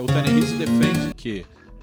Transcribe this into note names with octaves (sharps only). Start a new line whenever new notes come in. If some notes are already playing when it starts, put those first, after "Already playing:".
C#3
A#3
G#4
A#2
F#3
D4